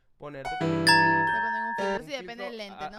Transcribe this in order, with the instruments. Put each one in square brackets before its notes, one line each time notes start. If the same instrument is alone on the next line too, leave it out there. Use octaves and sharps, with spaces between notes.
[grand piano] F#5
G2 E3 E4
[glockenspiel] A#5 G#6 A6
[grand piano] G6
G3 G4